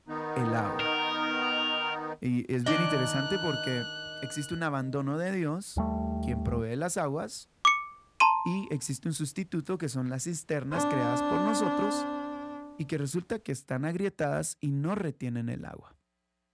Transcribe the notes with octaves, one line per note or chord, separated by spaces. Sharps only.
D#3 B3 D#4
A#4
D#3 D4 D5 D#5 F#6
D#2 G3 A3
D6 C#7
A5 A#5 C6 D#7
C4 D4